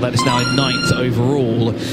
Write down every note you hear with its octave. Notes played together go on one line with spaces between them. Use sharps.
C6
B5
F6